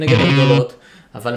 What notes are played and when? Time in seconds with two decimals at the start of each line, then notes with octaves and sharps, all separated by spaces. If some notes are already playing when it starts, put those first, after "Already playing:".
0.08 C3
0.13 A2
0.18 F2
0.24 F3
0.29 C#3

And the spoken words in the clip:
נגד הגדולות, אבל